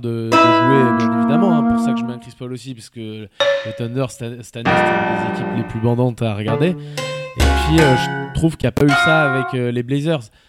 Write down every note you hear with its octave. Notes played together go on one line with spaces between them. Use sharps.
E4 B4
A#3
C#5
A#1 F2 F3 G3 D4
D3
C5
C#2 C#3 F4 F#4
C#3 F3 F#5
F4 F#4 D#6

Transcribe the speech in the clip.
de, jouer, bien évidemment. Hein, pour ça que je mets un Chris Paul aussi, parce que le Thunder, cette année, c'était une des équipes les plus bandantes à regarder. Et puis, euh, je trouve qu'il n'y a pas eu ça avec euh, les Blazers.